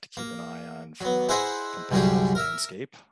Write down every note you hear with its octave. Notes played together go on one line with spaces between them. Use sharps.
A#3
F#3 B3
E4 G#4 C5 D#5 E5 F#5
C2 F#2 D3 G3 G4 G#4
A#4 E5